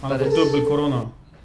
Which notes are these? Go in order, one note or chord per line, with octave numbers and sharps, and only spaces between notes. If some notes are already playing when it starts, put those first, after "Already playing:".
G#4
A#4
A4